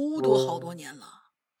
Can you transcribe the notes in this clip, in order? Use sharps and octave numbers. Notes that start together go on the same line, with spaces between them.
C3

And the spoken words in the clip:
多好多年了，